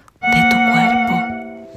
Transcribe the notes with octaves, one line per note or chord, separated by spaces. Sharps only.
A#3 F#5